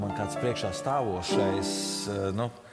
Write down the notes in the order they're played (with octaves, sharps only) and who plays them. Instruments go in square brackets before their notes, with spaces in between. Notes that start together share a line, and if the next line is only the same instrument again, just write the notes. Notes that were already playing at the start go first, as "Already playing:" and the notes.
Already playing: [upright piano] D3 F3 A3 [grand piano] G5
[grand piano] F5 A5
D5 F5
C#5 E5
D5
C#5
D5
G5 A#5
G5 A#5
[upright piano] E3 G3 D4 G4 [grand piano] G5 A#5
[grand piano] A#5
F5 A5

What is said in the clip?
man kāds priekšā stāvošais eh, nu,